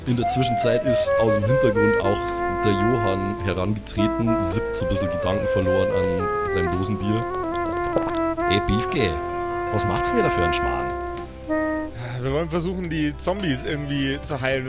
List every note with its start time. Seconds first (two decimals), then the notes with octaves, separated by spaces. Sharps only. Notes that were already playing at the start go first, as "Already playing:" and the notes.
0.22 F5
0.30 F#5
0.37 F5
0.64 D#5
0.84 D#5
1.05 C#5
1.27 C#5
1.42 C#5
1.48 C5
1.74 A#4
2.03 F4
3.97 E4
4.26 E4
4.53 A#4
4.80 C5
4.94 C#5
5.02 D5
5.23 C#5
5.42 C5
5.64 C5
5.91 B4
6.19 G#4
6.48 G4
6.67 F4
6.75 F#4
7.03 F4
7.30 F#4
7.43 E4
7.52 F4
7.65 E4
7.73 F4
7.93 E4
8.10 F4
8.14 E4
8.36 E4
8.42 F4
8.69 F#4
8.97 F4
11.47 D#4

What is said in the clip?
In der Zwischenzeit ist aus dem Hintergrund auch der Johann herangetreten, sippt so ein bisschen Gedanken verloren an seinem Dosenbier. Ey, Beefke, was macht's denn ihr da für einen Schmarrn? Wir wollen versuchen, die Zombies irgendwie zu heilen.